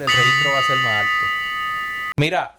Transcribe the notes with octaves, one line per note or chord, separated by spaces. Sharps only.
D#6 A6 B6 C#7 F#7